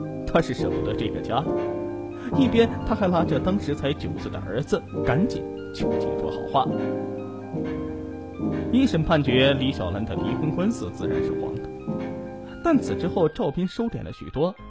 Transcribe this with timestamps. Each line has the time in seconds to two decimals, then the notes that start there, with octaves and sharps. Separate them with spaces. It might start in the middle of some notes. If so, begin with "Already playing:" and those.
Already playing: G#1 G2 D#3 G3 C4
0.58 F2 C3 D#3 A#3 F4
1.45 G#2 F3 G#3 D4 F4
2.31 G1 F2 D3
3.18 F1 D#2 D#3 G#3 D4
4.06 G1 F2 D3
4.93 G2 D3 G3 A#3 D4
5.80 G#2 G3 A#3 D4
6.65 A#1 G#2 G3 C4
7.53 F2 D#3 A#3
8.39 F1 D#2 D#3 G#3 D4
9.26 F1 D#2 D3 G#3 D4
10.14 C2 A#2 F3 C4 D#4
11.00 C2 C3 D#3 G3
11.87 G#2 F3 G#3 C4 D#4
12.74 F2 D3 G3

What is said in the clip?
他是舍不得这个家的。一边他还拉着当时才九岁的儿子，赶紧求情说好话。一审判决李小兰的离婚官司自然是黄的。但此之后，赵斌收敛了许多，